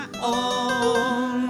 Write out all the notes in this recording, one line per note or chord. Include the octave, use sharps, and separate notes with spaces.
E5
D5
D5
C5
A#4
C5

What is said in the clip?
om.